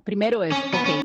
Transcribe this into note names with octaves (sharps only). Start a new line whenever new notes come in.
C#4
B3
C#4